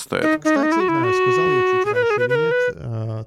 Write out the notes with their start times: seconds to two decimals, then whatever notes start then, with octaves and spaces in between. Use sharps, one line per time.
0.22 D#4
0.45 D#4
0.56 C#4
0.63 D#4
0.72 E4
0.80 F#4
0.88 E4
1.04 F#4
1.85 G#4
1.95 B4
2.03 A#4
2.10 G#4
2.19 B4
2.29 B4
2.35 A#4
2.51 B4